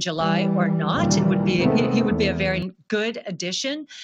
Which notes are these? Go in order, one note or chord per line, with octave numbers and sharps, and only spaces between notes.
E3 G3
D#2 A#2 C#3 E3 G3
C3 D#3 G#3 A3 B3 C4
E2